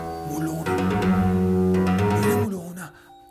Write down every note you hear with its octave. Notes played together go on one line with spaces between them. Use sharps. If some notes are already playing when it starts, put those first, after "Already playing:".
Already playing: E2
F#2
F#2
G#2
F#2
E2
F#2
G#2
G#2
C#3